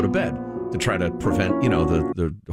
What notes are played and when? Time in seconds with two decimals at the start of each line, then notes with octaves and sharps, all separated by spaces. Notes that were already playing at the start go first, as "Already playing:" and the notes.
Already playing: A#1 B3
0.20 A#2
0.56 F#3
0.93 A#1
1.24 D4
1.31 A#1 A#3 C#4
1.48 C#4 E4
1.66 A#2 D4 F#4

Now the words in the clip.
to bed to try to prevent, you know, the the